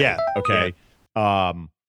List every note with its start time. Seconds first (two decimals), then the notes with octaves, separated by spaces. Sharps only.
0.19 E5
0.27 G5
0.36 B4
0.45 D#6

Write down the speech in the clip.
Yeah. Okay. Um,